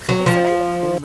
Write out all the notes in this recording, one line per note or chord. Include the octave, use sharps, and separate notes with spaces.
F#3
F3